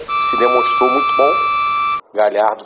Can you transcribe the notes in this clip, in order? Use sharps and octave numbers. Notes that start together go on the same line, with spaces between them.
D6 E6